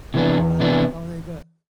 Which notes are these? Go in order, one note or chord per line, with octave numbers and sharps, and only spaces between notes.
C3 E3 B3 D4
E2
C3 E3 B3 D4